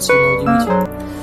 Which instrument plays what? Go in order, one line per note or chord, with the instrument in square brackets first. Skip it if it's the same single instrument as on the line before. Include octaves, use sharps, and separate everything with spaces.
[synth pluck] B4 [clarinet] C#6
[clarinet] A#3 [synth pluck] E6
[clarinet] F#3 [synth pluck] G#4 C5